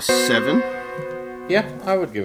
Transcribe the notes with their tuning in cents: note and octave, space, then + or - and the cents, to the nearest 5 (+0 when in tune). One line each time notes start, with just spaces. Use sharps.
B3 +0 F#4 -15 C5 +0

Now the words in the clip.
seven. Yeah, I would give